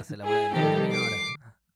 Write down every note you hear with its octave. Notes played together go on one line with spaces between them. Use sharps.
E4 G#4
D#3 F3 G3 D#4 G4 A4
D6 C7